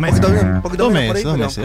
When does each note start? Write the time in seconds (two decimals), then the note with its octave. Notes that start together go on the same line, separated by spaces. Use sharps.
0.12 F#2 A#2
0.27 F2 G#2
0.41 F#2